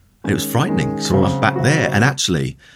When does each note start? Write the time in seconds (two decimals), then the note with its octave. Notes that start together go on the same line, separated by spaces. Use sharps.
0.24 D#3 G#3 C#4
0.69 D#3 G#3 C#4
1.12 C#3 F#3 C4 F#4
1.56 C#3 F#3 C4 F#4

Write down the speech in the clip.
It was frightening. So. I'm back there. And actually,